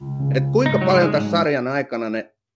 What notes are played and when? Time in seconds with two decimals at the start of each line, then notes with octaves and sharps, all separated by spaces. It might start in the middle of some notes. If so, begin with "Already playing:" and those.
Already playing: C#2
0.19 C#3
0.66 G#2 D#4
0.82 F#3
0.90 G#3
1.02 G#3
1.13 G#2 F#3